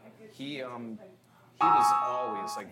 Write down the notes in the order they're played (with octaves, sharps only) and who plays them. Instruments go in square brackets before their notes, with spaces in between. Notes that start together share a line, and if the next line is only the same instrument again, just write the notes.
[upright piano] G#5 A#5 C#6 D#6 E6